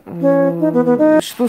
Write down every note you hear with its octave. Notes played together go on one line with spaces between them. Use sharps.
C#4
D#4
B3
B3
D#4